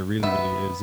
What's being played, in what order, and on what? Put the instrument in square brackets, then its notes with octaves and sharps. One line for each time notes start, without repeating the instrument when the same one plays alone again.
[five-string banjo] B3 E5